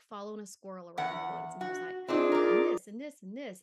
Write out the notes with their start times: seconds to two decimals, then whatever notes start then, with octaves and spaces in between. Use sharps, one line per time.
0.98 E2 F#5
1.61 F#4
2.08 C4 D4 D#4 F4 G#4
2.32 A#4 D5